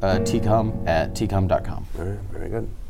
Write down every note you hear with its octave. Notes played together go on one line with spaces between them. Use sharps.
F#2 A2 A#3